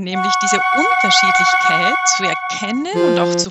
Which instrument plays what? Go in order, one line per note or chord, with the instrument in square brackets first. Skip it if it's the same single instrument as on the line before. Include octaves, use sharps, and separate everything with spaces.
[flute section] F#5 C#6
[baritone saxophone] F3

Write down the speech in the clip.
nämlich diese Unterschiedlichkeit zu erkennen und auch zu